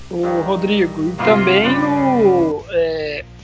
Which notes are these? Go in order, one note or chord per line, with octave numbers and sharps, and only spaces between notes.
G2 D#3
C3 A#3 D#4 F4
C#3 G3 B4 D5